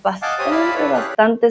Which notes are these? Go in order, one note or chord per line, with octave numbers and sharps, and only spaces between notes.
D#5 F5 F#5 G#5 A5 D6
G4 C5 C#5 D#6
E4 D5 F5 A5 B5
E4 A4 B4 C#5
C#4 G4 G#4 F#6